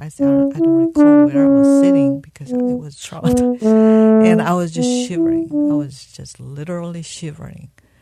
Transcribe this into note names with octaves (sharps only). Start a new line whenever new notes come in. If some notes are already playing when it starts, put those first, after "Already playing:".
C#4
E4
D4
C#4
B3
B3
A3
B3
E4
D4